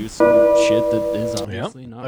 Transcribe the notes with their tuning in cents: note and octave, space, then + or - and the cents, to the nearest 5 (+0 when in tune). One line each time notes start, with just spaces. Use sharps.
E4 +0 B4 -25 D5 +15